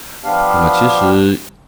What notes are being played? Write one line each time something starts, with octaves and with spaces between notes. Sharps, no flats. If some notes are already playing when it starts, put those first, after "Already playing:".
F3 B3 D4 G4 F5